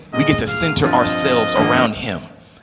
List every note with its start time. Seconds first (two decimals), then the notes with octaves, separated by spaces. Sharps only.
0.13 C2 A#2 G#3 D#5
0.48 F5
0.84 G2 F3 C4 F4 D#5
1.56 G#1 G2 F3 A#3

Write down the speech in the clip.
we get to center ourselves around Him